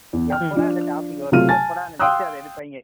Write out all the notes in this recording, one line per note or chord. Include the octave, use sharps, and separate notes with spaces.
E2
G5 F6
F3 D4
C3 F#3 A3 F4 F6 D#7
G#5 A5 A6
F5 G5 C6 D#6 E6 F#6